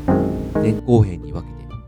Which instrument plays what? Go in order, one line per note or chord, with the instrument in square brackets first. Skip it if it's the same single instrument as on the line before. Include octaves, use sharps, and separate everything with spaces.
[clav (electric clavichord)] F#2 D#3 G#3 C4
D#3 G#3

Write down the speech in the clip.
前後編に分けて